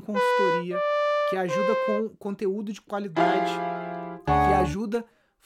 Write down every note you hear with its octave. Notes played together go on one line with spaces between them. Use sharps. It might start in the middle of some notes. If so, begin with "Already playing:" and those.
B4
D5
C5
F3 E4 F4 G4 G#4 F5
D2 D4 G#4 C#5 F#5 D#6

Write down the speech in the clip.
consultoria, que ajuda com conteúdo de qualidade, que ajuda